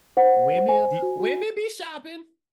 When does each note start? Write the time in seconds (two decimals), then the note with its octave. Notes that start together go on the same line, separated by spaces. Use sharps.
0.17 C5 F#5
0.34 C5
0.51 C5
0.68 C5 G#5
0.85 C5
1.02 F#4
1.20 F#4